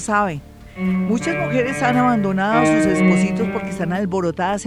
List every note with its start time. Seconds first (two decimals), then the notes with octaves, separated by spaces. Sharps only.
0.76 F#3
1.20 D3
1.64 D3
2.51 D#3
2.94 F#3
3.39 G3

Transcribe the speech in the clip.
sabe. Muchas mujeres han abandonado a sus espositos porque están alborotadas